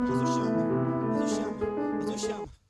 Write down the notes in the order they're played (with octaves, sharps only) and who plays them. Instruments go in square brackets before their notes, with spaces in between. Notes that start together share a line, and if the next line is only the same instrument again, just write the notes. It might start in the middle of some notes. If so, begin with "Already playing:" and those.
Already playing: [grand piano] B3
[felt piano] C3
E4
A3
E3
C3
E4
A3
D4
G#3
G#3
G#4
D4
G#3
G#3
G#4